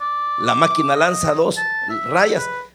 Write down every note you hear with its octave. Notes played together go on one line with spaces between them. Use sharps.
D5
D6
D#5
A5
E5
B4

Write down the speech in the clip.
la máquina lanza dos rayas